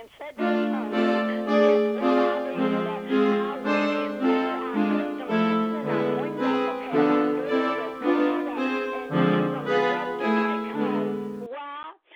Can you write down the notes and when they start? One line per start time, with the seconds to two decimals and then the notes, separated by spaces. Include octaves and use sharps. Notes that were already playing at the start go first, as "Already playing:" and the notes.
0.37 A3 D4 F4
0.91 A3 C4 F4 A4 D5
1.46 A3 D4 G#4 D5
2.01 C4 F4 G#4 D5
2.55 F3 G#3 C4
3.10 G#3 C4 F4 G#4
3.65 G#3 D4 A4 C5
4.19 C4 F4 A4
4.74 G#3 D4 F4
5.28 F3 A3 E4 A4
5.83 D3 G#3 B3 E4
6.38 C4 G#4 B4
6.92 D3 F3 B3 D4 A4
7.47 C4 E4 A4 D5
8.02 B3 D4 F4
8.56 C4 G#4 C5
9.11 D3 F3 G#3 C4
9.66 B3 F4 G#4 B4
10.20 A3 E4 G#4
10.74 D3 G#3 B3